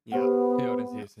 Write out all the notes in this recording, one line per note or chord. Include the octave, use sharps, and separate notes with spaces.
B3 G4 C5 F#5